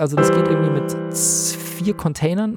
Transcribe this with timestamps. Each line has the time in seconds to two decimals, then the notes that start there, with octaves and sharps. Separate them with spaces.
0.17 E3 G3 C5 E6